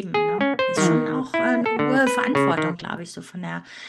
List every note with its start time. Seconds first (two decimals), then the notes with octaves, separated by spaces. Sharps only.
0.14 G#4
0.41 C#4
0.59 C5
0.78 D#3
1.34 E4
1.66 A4
1.79 D3
2.07 B4
2.35 C#3
2.57 D#3